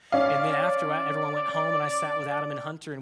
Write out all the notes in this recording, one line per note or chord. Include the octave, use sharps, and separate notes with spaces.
C#4 D5 F5